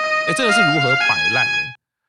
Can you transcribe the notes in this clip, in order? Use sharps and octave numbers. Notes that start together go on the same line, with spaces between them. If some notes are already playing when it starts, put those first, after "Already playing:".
Already playing: D#5
F5
G#5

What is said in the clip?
哎，真的是如何摆烂呢？